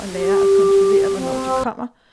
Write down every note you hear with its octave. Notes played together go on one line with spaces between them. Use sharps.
G4
C4